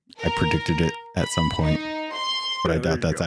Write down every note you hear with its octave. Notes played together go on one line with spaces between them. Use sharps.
A#4
B5
D#4
C6